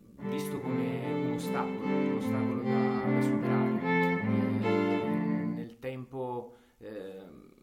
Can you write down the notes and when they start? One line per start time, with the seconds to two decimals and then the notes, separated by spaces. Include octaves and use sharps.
0.20 D3 G3 D4 A4
0.60 C3 F3 C4 A4
1.00 F3 D4 A4
1.41 G3 C4 A4
1.80 D3 G3 C4 A4
2.21 A2 A3 C4 A4
2.61 C3 A3 C4 G4
3.01 C3 A3 D4
3.40 C3 A3 F4
3.81 F3 C4 A4
4.21 A2 G3 C4
4.61 G3 D4 F4 A4
5.01 D3 F3 A3